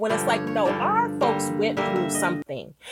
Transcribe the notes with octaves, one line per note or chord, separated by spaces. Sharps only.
G2 D3 F3 D5
C#5
C#5
G2 D3 F3 D5
D3 G3 A#3
D3 G3 A#3 E5
E5
D#5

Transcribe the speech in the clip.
When it's like, no, our folks went through something.